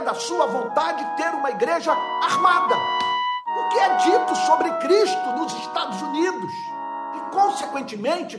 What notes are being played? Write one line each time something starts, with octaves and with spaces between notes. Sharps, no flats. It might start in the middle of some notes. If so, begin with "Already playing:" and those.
Already playing: A#4
B3 E4 A#4
G#5
A#3 D#4 F#4 B5
C#6
B5
G#3 D#4 F#4 A#5
F#5
F#5
E5
B3 D#4 F#4 F#5
A#5
A#5
G#3 C#4 E4
G#5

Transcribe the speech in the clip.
da sua vontade ter uma igreja armada. O que é dito sobre Cristo nos Estados Unidos e, consequentemente,